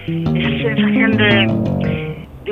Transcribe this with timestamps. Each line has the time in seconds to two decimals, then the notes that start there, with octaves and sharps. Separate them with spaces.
0.08 E3
0.26 D#2
0.43 C#3
0.60 C#3
0.78 G#3
0.96 C4
1.12 A2
1.30 A2
1.48 F#1
1.65 F#1
1.83 D#3